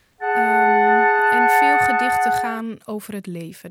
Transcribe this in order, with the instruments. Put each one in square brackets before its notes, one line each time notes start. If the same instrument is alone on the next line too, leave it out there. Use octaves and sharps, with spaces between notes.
[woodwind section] G#4 F#5 A5